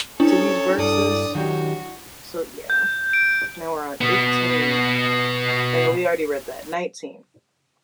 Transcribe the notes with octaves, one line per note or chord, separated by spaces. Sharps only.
C#4 D4 E4 A4 C#5
G2 A4 D5 D#6
D#3 F#3 F#4 G4
G6
D7
B2 B3